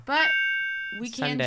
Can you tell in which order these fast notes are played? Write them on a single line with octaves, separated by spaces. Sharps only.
F7 G6 C#7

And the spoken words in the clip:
But we can Sunday.